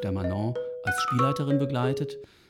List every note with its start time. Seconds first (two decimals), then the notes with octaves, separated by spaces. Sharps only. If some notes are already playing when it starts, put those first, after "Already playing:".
Already playing: B4
0.24 D#5
0.55 B4
0.87 F#5 F#6
0.98 E6
1.08 D#6
1.19 B4 C#6 E6
1.50 C#5
1.83 G#4